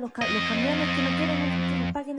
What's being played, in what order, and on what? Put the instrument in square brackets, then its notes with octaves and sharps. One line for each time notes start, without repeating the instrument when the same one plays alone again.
[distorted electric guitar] F2 D#5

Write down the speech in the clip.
Los, ca- los camiones que no quieren que les paguen